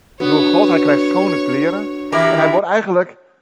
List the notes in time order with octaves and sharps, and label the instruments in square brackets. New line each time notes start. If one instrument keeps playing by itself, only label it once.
[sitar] B3 [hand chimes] D4 F#4 [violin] C#5
[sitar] E3 G4 A#4 [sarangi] E4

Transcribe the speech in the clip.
door God. Hij krijgt schone kleren. En hij wordt eigenlijk